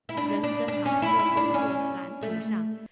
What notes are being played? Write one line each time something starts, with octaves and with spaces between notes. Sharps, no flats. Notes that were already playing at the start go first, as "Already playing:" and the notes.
E4
D4
D4
D4
C#4
E4
E4
D4
C#4
A3